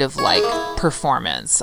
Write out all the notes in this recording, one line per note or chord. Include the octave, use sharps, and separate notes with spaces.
C#5
D#4
G#4
A#3
E4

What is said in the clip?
of like performance.